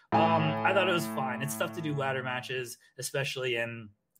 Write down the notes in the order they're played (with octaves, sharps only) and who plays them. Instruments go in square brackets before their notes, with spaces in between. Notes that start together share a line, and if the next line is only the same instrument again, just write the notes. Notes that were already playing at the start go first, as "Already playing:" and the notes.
[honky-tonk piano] A2 G#5